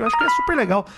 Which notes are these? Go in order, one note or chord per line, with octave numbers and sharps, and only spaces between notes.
D#6
A#5
F6
B5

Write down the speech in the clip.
Eu acho que é super legal.